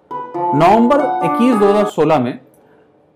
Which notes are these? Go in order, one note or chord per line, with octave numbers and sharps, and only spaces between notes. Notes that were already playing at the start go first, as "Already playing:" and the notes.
B4
F3
F#5
D4
G#4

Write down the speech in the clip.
नवंबर 21 2016 में